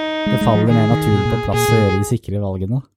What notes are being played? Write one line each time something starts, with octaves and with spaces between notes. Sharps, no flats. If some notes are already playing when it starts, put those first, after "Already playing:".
Already playing: D#4
G#3
G#3
F3
D#3 G#4
D#3
A#2
A#2
A#2 G#4
A#2